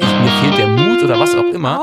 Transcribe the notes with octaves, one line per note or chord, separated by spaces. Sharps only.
G2 G3 A#3 D#4 C5
A#4
G4
F4
F4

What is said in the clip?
ich, mir fehlt der Mut oder was auch immer.